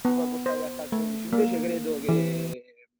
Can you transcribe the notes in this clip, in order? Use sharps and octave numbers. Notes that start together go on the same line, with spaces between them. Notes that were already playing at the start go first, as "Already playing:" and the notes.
B3
C5
A3
A#3
E3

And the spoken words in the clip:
ti puoi portare al calcio a 11. Invece credo che